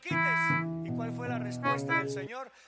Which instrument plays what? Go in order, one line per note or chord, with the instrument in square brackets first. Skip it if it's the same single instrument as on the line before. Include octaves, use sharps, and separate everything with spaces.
[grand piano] E3 [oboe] E4
[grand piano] E3
B2
B2
[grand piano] C#3 [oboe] C#4
[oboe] E4
[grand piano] G#4